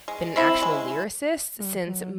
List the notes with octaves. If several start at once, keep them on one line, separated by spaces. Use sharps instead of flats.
G#3
C4 E4
G#3